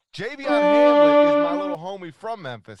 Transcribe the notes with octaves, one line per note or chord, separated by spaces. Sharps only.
D4